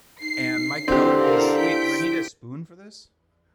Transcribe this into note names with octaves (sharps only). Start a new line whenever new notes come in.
D#4 C7
D3 C4 E4 G4
A4 A#4 F5
E4 G6 B6 D7